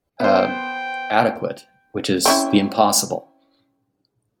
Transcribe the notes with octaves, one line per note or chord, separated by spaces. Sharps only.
B3 C5 G5
C4 C#4 E4